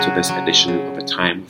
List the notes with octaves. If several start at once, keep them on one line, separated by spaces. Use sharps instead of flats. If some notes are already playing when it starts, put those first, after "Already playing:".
Already playing: C#3 F#3 F#4 G#4
F#3
C#3